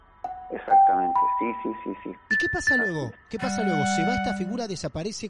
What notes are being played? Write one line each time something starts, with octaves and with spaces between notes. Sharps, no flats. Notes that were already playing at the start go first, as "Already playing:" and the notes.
F#5
G5
B5
A6
A6
G3 F#5